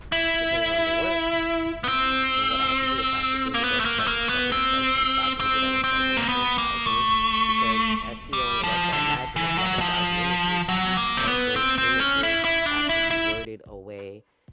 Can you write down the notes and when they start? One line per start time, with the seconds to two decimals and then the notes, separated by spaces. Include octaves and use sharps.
0.12 E4
1.84 B3
1.88 C4
3.54 A#3
3.64 B3
3.80 A3
3.85 A#3
3.99 A3
4.07 A#3
4.29 B3
4.52 C4
5.40 C4
5.84 C4
6.17 A#3
6.29 B3
6.58 A#3
6.86 A3
8.33 G3
8.64 F3
8.93 D3
9.36 E3
9.58 F#3
9.81 F3
10.69 F#3
10.97 A#3
11.17 C4
11.28 B3
11.56 C4
11.78 C4
12.00 C#4
12.23 E4
12.45 E4
12.66 D4
12.89 E4
13.11 E4